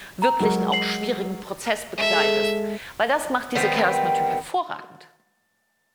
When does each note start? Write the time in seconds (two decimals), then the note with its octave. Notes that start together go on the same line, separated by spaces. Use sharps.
0.22 A#5
0.40 F#3 G#3 A#4
0.72 C7 F#7
1.98 G#3 A4 E5
3.55 D#3 G3 B3 C4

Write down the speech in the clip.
wirklichen, auch schwierigen Prozess begleitest. Weil das macht diese Charisma-Typ hervorragend.